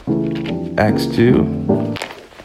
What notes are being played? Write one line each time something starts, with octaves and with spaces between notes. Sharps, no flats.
C#2 C#3 E3 A3 E4
F2 E3 G3 D4
C#2 C#3 E3 A#3
F1 F2 D3 A3
A2 E3 A#3 D4 G4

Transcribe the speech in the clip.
Acts 2,